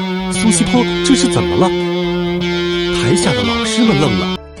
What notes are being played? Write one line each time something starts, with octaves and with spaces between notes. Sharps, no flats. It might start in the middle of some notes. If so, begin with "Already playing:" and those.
Already playing: F#3
F#3
F3
E3
F#3
F3
F3
B3
A#3
A3
G3
F#3